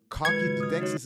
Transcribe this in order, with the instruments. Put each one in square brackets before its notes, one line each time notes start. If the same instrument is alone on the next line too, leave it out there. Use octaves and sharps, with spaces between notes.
[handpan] D#3 F3 G#3 [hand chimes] B4 C#7 [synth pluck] G#6
[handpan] C#3 F#3
[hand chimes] D#6 F6
D#4 F#4 C#5